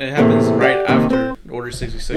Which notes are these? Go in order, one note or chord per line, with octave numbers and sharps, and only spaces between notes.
E2 A2 C3 A3 A#3
G4 D5 F#5
D#2 C3 D#3
C4 C5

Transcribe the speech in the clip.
It happens right after Order sixty six.